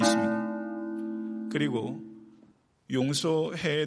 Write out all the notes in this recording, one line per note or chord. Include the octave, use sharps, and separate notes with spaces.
A3 C4 D#4 E4